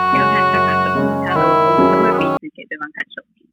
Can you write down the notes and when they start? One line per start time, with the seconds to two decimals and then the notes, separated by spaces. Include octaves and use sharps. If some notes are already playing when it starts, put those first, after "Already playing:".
Already playing: F#2 F#4
0.12 C#3 G#3 C#4
0.53 F#2
0.95 C#3 G#3 C#4
1.29 F#4
1.35 D#3 E4
1.77 F#3 C#4 G#4
2.13 B3
2.18 D#3 C#4